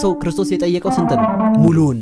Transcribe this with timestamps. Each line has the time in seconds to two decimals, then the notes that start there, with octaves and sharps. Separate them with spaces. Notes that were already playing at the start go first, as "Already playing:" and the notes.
Already playing: D4
0.86 C4
0.97 A#3
1.08 A#3
1.18 A3
1.28 G3
1.40 A3